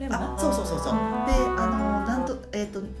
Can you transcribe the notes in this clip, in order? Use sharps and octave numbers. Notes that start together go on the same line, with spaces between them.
B2
G3
E3
A3
B3
F#4
F#3
C#4
F3